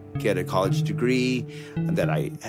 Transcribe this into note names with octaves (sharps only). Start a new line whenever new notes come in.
C#3
C#3
D#3
E3
D#3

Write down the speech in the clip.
get a college degree, and that I